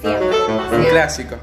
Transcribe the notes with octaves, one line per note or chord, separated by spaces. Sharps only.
G#2
F#3
A4
A2
F#4
A#2
B4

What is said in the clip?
siempre. O sea, es un clásico.